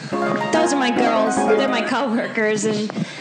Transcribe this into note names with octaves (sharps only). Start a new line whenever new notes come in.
G#3 C#4 F4 C#5
F5
D#5
A#5
A#3 F4 G#5
G#5
G#5
C4 D#4 F#4
D#5
C5
F#5
G#3 C#4 F#4 G#5
F5
D#5
D#5